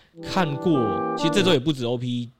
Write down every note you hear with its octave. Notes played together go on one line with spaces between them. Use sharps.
E3 G3 D4
E3 A#3 C#4 G4
E3 A#3 D4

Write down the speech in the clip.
看过，其实这周也不止 OP。